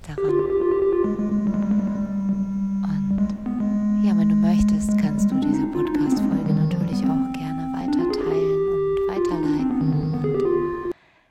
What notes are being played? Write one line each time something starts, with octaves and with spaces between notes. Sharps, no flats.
G4
F4
G4
G4
F4
G4
G4
F4
G#3
G#3
G#3
G3
G#3
G3
G#3
G3
G#3
G3
G3
G#3
B3
G#3
G#3
G3
G#3
C4
D4
D#4
F4
D#4
D4
C4
B3
G#3
G3
D#3
D#3
F3
G3
B3
C4
D4
F4
G#4
G4
G4
F4
D#4
D4
C4
B3
D#3
D3
D#3
B3
G#4
G4
F4